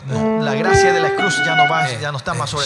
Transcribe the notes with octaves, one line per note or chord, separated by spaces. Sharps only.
A3
G4
F#5